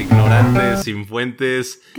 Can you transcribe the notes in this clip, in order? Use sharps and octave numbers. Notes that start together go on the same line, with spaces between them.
A2
A2
B2
G3